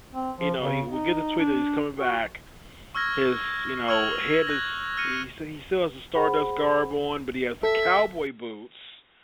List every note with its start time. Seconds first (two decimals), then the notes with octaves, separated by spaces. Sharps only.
0.13 C4
0.40 F3
0.59 C#3
0.89 D#4
1.38 D4
1.98 F#4
2.95 C#6 E6 F6 G#6 A#6
3.88 C#6 E6 F6 G#6 F7 F#7
4.47 F#6 G#6 A#6
4.97 F6 A#6 C#7 D#7
6.15 G#4 C5 F#5 B5
7.63 A4 E5